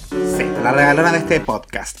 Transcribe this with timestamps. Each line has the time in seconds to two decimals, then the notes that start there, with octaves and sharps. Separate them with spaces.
0.12 D3 F#3
0.34 D#3
0.55 C#3 F3
0.77 D3
0.98 E3 G3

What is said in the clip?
Sí, la regalona de este podcast.